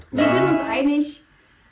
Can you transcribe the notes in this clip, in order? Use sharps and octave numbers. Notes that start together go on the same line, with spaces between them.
C#4 E4 G#4 D#5 E5 F#5 E7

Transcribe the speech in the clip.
Wir Ja. sind uns einig,